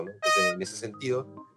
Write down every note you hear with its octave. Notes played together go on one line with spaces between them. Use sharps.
D#5